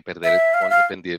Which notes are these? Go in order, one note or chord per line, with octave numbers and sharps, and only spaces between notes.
E5
F5
E5
F5